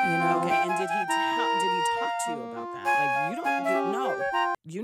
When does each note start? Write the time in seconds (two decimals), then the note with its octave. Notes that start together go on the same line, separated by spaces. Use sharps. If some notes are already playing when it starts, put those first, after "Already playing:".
Already playing: C4 G5
0.19 F4
0.49 E5 G5
0.69 G#5
0.79 G5
0.89 G#5
1.09 E4 A#5
1.37 A#4
1.67 A#4
1.96 F5
2.26 A#3
2.56 F4
2.85 C#5 G#5
3.15 F5
3.45 C#4 G#5
3.65 E5
3.74 G4
4.03 C5 G5
4.19 C#5
4.33 F4 A#5